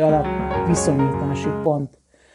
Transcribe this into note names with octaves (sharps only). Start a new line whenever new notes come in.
C#2
F#3
C#2
C#5
F#2 A#4
G#3
C#5
C#3
C#3 A#4
F#2
C#3
G#3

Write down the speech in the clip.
alap, viszonyítási pont.